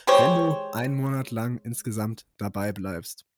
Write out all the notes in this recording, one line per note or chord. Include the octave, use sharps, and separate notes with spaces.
G#3 G4 C5 C#5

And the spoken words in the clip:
wenn du einen Monat lang insgesamt dabei bleibst.